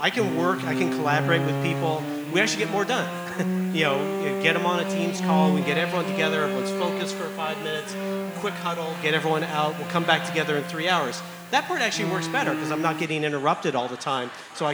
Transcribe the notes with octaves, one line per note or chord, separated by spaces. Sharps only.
C3
C3
C#3
D3
D#3
E3
F3
F#3
G3
G3
F#3
F3
G3
G#3
G3
F3
E3
D#3